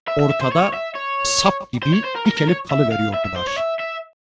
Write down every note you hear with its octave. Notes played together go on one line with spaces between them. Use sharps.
E5
E5
E5
C5
C#5
E5
C#5
C5
C#5
C5
A#4
A#4
A#4
C#5
E5
F5
E5
E5
C5
C#5
E5
E5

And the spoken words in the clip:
ortada sap gibi dikelip kalıveriyordular.